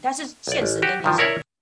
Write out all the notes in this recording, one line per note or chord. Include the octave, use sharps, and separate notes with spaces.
B1 D5
A1
F#4 G4
G2 D#3 F3
E4 A#4 C#5 D5 E5